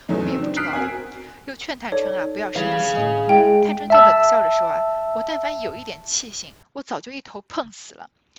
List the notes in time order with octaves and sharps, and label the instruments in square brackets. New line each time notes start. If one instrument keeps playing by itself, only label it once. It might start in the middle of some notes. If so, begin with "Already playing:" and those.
[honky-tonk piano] E2 G#2 C#3 F#3 A3 D#4
C4 C#4
D4
D#6 F6 F#6 B6 C7 D7
C4 F#4 A#4 G#5
[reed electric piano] D#4 A4 D5 [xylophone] C#5
[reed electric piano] E3 G3 [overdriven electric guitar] G#4 F5
[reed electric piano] A2 D#5 G#5
[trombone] G#3 [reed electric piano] E4 [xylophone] G5
[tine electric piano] E5 A5 E6